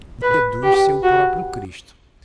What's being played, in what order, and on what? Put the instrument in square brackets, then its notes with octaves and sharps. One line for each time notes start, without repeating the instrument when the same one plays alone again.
[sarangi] B4
G4
F#4